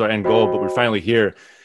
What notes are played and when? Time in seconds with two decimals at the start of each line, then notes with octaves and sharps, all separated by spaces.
0.24 F#4 C5 D#5 G5 B5